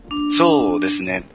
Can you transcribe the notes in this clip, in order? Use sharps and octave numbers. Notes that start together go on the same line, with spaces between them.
D4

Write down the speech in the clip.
そうですね。